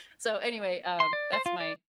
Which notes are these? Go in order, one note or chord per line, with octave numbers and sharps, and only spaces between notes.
C6
D5
C5
F4
D5